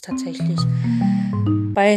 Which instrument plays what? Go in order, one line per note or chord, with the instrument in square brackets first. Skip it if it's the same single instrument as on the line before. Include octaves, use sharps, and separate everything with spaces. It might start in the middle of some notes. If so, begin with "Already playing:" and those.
[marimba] C4
E3
B2
A#3
G3
G#2
D#4